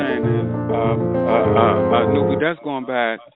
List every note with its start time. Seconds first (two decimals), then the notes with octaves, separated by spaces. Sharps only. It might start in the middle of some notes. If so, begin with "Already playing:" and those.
Already playing: D4
0.09 A3
0.23 A#2
0.39 F3
0.54 D4
0.69 A3
0.84 A#2
1.00 F3
1.14 C4
1.31 A3
1.45 G#2
1.61 F3
1.76 C4
1.90 A3
2.06 G#2
2.21 F3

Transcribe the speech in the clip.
saying is, um, uh, uh, uh, Nubi, that's going back